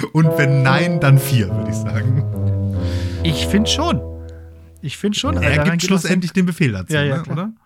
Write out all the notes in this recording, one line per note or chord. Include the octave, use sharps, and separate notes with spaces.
E3
F3
C#3
A2
G#2
G2
F2
E2
F2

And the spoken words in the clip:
und wenn nein, dann vier, würde ich sagen. Ich finde schon. Ich finde schon. Er gibt schlussendlich den Befehl dazu, ja, ja, ne, oder?